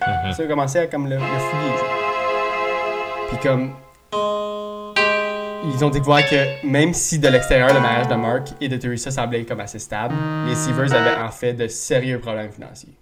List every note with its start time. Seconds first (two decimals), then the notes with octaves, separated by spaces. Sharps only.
0.02 F#5
1.20 F4 G#4 C5 E5
4.13 G#3
4.96 G#3 G4
6.17 C#5 A5
7.24 D#5 F5
7.69 A3 B4 F#5 G5
10.10 D#3
10.91 E4 A#4 F#5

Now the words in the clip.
Mhm. Ça a commencé à comme le, le fouiller, genre. Puis comme... Ils ont découvert que même si de l'extérieur, le mariage de Mark et de Teresa semblait comme assez stable, les Seavers avaient en fait de sérieux problèmes financiers.